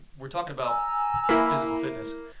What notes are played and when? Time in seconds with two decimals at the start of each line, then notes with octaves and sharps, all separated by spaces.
0.64 G#5 A#5 E6
1.29 A#3 E4 B5